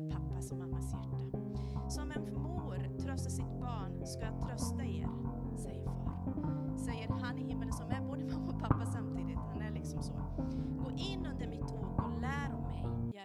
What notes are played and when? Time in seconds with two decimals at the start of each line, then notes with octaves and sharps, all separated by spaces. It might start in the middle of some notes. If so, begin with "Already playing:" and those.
Already playing: D#3
0.10 C2
0.30 C3
0.51 C3
0.72 C2
0.92 C2
1.12 C3
1.34 C3 G#3
1.54 C2
1.75 C2
1.95 C3
2.16 C3 G#3
2.36 C2
2.57 C2
2.77 C3
2.98 F2
3.18 C3
3.39 F1
3.60 F1
3.80 F2
4.01 C3
4.22 F1
4.41 F1
4.62 F2 A#3
4.82 C3
5.03 F1
5.24 F1
5.44 F2
5.65 C3
5.86 F1
6.06 F1
6.27 G2 C4
6.37 D4
6.47 D3 C4
6.68 G#1
6.88 G#1
7.09 G2 C4
7.29 D3
7.50 G#1
7.70 G#1
7.91 G2 C4
8.12 D3
8.32 G#1
8.53 G#1
8.73 G2 C4
8.94 D3
9.15 G#1
9.35 G#1
9.55 D#2
9.76 D3
9.96 F1
10.18 F1
10.38 D#2 C4
10.58 D3
10.78 F1
10.99 F1
11.19 D#2
11.40 D3
11.61 F1
11.82 F1
12.01 D#2 A#3
12.23 D3
12.43 F1
12.64 F1
12.84 A#2 A#3